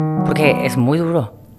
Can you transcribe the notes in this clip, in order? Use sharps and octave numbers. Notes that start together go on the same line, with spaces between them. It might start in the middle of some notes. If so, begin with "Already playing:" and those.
Already playing: D#3
F#3
B3